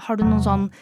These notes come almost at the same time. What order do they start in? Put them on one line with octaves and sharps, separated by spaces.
F#3 E2 C3